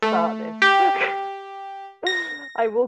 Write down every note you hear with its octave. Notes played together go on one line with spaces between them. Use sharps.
A3
G4
A#6